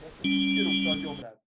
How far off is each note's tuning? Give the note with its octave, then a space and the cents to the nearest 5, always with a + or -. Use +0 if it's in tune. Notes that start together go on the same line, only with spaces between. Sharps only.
G3 +0 C#4 +0